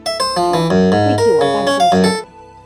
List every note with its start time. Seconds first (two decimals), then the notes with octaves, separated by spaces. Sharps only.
0.06 E5
0.20 C5
0.37 F3
0.54 E3
0.70 F#2
0.92 G#2
1.18 A#4
1.41 C#3
1.67 C#4
1.80 F5
1.92 F#2
2.04 A4